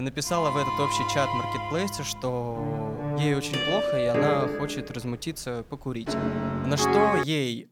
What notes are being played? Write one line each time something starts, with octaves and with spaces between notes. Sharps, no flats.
G#2 F4 B5
D3
D3
D5
D3 G#3 G#4
F#1 F#2 A3
C#4 F#4 G#4